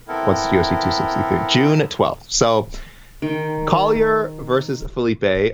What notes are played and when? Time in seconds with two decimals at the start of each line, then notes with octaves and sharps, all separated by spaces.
0.08 B3 C4 E4 A4 A#4
3.22 D#3 G5